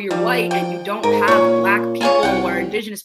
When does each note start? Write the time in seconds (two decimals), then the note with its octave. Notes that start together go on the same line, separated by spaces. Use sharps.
0.11 F3 G3
0.51 G5
1.03 G#2 A#4
1.28 A#2 C#4 C#5
2.01 F4 G#4 C#5
2.23 C2 F#5 G5